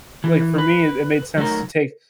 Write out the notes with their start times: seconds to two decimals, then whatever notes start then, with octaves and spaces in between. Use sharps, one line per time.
0.24 E3
0.58 B4
1.38 F#3 A3 D#4 A#4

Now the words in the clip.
like for me, it made sense to take